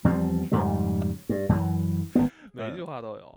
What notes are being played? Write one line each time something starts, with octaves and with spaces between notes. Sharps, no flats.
E2 F3 G3 C4
F2 G#2 C#3 G3
G2
F#2 E3
G#1 B3